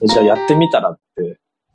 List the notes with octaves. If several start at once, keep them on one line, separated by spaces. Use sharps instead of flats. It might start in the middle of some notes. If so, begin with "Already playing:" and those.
F4 A#5
G4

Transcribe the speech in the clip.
じゃあやってみたらって、